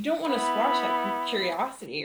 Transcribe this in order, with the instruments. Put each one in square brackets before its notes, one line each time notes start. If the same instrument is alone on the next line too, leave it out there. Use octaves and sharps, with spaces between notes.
[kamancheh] B3 E4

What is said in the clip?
don't want to squash that curiosity,